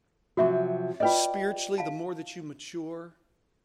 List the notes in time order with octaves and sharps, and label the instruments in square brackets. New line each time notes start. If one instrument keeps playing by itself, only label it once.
[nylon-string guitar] C3 F3 F#3 [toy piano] F#4 E5 C#6
[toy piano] F4 B4 D#5 [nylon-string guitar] D5 G5
[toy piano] F5 A5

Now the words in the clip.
Spiritually, the more that you mature,